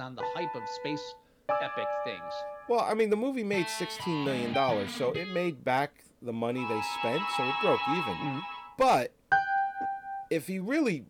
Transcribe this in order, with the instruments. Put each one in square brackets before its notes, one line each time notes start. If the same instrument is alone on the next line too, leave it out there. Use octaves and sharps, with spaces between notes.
[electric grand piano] B4 A5
D5 G#5 D6 E6
[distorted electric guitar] E5 A5
A5 B5
D3 G#3
G5
A#3 B3
G#4
[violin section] G#5 A#5 B5 C#6 E6
[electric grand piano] G5 F#6 G6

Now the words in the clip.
on the hype of space epic things. well, I mean, the movie made 16 million dollars, so it made back the money they spent, so it broke even. Mm-hmm. But if he really